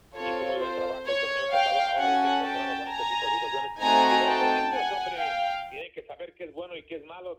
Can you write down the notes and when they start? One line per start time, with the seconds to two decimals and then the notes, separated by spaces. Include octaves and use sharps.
0.15 C4 F4 A4 C#5
0.61 C5
1.07 C#5
1.52 F5 G5
1.98 C#4 F#4 A4 F#5 G#5
2.43 G5 A5
2.89 G#5 A#5
3.80 A3 C4 D#4 F#4 A4 G#5 A#5
4.26 G5 A5
4.72 F#5 G#5
5.17 F5 G5